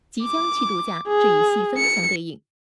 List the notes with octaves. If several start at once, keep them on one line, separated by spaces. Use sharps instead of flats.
D6
G#4
C#7